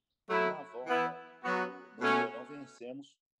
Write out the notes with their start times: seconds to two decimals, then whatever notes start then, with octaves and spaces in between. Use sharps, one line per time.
0.28 F#3 A3 E4
0.86 E3 B3 E4
1.44 F#3 B3 F#4
2.01 B2 A3 C#4